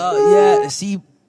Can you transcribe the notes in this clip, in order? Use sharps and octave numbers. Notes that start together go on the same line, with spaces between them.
G#4